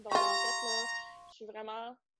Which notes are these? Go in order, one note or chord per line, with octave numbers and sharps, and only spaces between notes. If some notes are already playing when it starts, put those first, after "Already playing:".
G3 F4 F5 A#5 C6 C#6